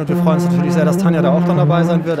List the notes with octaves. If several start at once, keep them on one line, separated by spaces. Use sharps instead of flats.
F3
F3
F3
G3
F3
E3
F3
D3
E3
F3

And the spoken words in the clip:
Und wir freuen uns natürlich sehr, dass Tanja da auch dann dabei sein wird.